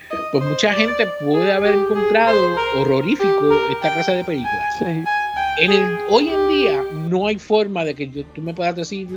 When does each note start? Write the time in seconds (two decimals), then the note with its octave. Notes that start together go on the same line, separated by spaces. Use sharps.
0.10 D#5
0.41 C5
0.71 D5
1.34 G#4
1.64 G4
1.96 G#4
2.27 C5
2.57 A#4
3.20 G4
3.51 A#4
3.82 G5
4.44 G#5
5.06 G#5
5.36 G5
5.68 G#4
6.29 G4